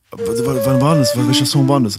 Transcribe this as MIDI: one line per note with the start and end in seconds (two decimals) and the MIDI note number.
0.19 0.53 70
0.55 0.83 73
0.89 1.13 74
1.17 1.43 62
1.53 1.85 64